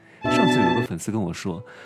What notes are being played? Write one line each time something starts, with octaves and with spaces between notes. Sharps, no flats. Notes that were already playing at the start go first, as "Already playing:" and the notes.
B2 D4 E5 A5